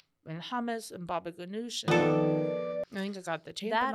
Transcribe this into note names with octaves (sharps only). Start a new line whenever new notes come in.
D#3 F3 B3 A4 D5